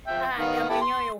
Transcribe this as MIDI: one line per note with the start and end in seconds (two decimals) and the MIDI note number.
0.07 0.25 53
0.07 0.25 76
0.07 0.25 79
0.38 0.68 51
0.38 0.68 59
0.38 0.68 77
0.69 0.80 64
0.69 0.80 67
0.69 0.80 69
0.81 1.10 84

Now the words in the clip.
ah, amanhã eu